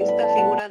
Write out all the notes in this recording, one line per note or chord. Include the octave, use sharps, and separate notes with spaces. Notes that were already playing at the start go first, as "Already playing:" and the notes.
Already playing: A2 G3 B3
B5
A5
B2 A3 F#5